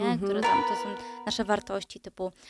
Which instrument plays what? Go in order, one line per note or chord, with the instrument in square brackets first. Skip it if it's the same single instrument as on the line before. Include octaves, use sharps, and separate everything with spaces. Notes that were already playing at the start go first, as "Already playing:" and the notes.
[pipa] B3 A#4 B4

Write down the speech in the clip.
Mhm. Które tam, to są nasze wartości typu